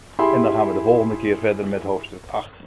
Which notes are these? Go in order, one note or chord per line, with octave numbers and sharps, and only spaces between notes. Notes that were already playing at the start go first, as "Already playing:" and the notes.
E4 G4 G#4 B5 C6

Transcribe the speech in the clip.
En dan gaan we de volgende keer verder met hoofdstuk 8.